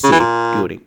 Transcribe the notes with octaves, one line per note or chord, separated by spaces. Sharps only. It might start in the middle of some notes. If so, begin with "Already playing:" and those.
C#3
E3
A#2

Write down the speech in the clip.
safe during